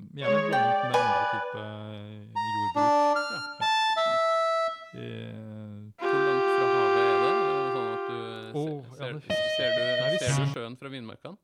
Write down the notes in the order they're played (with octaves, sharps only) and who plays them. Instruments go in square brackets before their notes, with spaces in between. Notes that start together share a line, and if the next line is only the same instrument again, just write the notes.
[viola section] G#3 C#5
[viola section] D5 [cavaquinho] G5
[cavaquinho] B4 G#5
[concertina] A#5
D4
F6
A5
E5
[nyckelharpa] F4 G4
[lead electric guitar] D#5
C#3